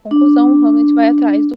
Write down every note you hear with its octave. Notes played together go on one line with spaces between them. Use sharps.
D4